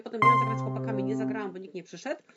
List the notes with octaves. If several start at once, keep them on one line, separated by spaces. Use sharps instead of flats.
C3 C6